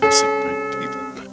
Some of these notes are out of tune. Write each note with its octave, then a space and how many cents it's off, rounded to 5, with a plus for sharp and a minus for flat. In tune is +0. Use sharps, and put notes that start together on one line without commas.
C#4 +10 A4 -40